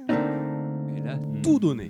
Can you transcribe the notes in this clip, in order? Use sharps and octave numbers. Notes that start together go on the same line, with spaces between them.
D3 A3 A#3 C4 D4 D#4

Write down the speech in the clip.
Hein. Elle a tout donné.